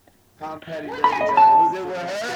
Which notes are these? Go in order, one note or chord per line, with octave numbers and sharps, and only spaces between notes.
B5
G#5
D#5
B5
A5